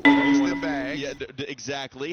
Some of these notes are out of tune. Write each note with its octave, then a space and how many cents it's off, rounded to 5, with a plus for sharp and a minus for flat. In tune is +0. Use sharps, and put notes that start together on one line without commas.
C#4 +35 A5 +0